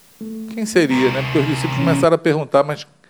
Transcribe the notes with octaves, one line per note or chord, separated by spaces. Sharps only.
A3
C3 A#4 A#5
B2 E3 C#4